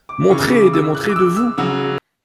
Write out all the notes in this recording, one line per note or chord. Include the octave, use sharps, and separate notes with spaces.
D6
C#3 E3 C#6
D6
E6
F#6
D6
E6
E6
C#3 F#3 E6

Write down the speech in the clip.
montré et démontré de vous.